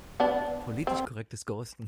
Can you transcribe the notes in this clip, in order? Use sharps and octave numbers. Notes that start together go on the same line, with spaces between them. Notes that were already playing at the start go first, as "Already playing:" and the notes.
B3 D4
C4